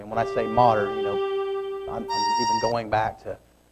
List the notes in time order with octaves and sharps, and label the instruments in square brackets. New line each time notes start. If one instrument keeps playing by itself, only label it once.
[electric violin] G4
[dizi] A#5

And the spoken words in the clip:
And when I say modern, you know, I'm, I'm even going back to,